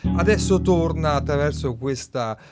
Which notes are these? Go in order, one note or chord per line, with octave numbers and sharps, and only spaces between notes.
D#2 A#2 F#3 C#4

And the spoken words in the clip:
Adesso torna attraverso questa